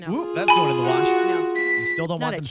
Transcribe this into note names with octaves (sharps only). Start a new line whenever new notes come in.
F4 G#4
G#5 B5
F#4
B6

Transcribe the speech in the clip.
No. Whoop, that's going in the wash. no. You still don't Not want them chance.